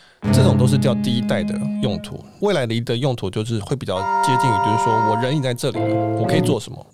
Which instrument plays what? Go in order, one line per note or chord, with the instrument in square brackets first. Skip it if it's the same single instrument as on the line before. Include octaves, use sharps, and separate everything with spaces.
[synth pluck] G2 C3 [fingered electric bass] G#3
[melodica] G3 F5 A#5
[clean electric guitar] A2 F5 [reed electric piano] E4 A4 C5
[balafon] G#4
[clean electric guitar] A#2 D3 F3 [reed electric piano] F#3 [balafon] C4 F#4 C#5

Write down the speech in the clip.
这种都是叫第一代的用途。未来的一个用途就是会比较接近于，就是说我人已经在这里了，我可以做什么？